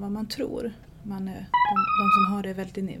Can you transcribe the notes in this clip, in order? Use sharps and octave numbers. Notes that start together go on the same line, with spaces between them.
B5
G#5
E6
D#6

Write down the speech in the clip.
vad man tror. Man är, de, de som har det är väldigt,